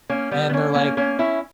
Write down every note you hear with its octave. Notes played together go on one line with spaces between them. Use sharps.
A#3 C#4
G3 B3
B3
A#3 C#4
A#3 C#4
A#3 C#4
C#4 E4